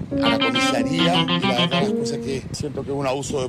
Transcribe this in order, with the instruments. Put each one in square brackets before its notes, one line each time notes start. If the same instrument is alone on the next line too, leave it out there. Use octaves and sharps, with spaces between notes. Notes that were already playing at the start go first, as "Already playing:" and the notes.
[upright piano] C#4
[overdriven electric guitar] A#3
C4
[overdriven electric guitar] C4 [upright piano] C#4
[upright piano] C#4
C4
[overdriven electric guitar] F3
E3
F3
G3
F3
F3
[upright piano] G#3
A#3